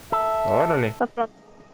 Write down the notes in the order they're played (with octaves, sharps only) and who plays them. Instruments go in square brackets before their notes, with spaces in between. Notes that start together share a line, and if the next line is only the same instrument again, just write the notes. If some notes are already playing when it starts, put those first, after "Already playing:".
[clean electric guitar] A4 [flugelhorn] E5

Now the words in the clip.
Órale. pa' pronto.